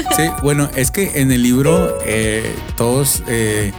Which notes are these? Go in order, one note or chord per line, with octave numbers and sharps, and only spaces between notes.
F#5 D6
A4 B4 C#5 E6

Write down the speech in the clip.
Sí, bueno, es que en el libro eh, todos eh,